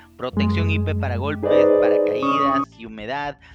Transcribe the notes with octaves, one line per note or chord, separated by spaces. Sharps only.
F#2 G#3
D#4 G#4 B4 C5 D5 D#5
C#4 C#6 D#6